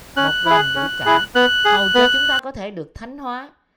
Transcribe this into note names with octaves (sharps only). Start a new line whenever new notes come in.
C#4 F#6
E4 G#4
C#4
E4 G#4
B3 F#6
G#4
B3